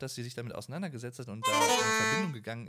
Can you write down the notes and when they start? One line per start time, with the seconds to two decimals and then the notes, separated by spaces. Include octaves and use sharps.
1.44 C5
1.52 D4
1.60 A#4
1.68 B3
1.76 A3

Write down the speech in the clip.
dass sie sich damit auseinandergesetzt hat und da in Verbindung gegangen